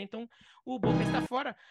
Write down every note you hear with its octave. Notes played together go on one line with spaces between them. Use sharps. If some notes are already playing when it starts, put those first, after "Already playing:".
C2 E3 D#4 G#5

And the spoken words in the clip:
Então o Boca está fora.